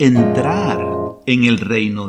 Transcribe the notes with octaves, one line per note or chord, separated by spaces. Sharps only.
F#2 A#2 F3 G#3 F4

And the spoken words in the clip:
entrar en el reino